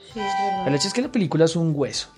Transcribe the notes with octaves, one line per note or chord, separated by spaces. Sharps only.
G5 B5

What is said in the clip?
Sí, es verdad. El hecho es que la película es un hueso.